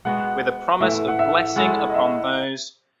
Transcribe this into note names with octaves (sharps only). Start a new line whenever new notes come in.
G#3 B3 F#4 F#5
A2 E3 A3 E5
F#5
E5
G#3 C#4 E4 A4 F#5
D#5
E5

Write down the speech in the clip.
with a promise of blessing upon those